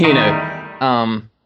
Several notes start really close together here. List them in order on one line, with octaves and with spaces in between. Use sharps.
D#3 A3 E2 G3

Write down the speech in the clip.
you know, um,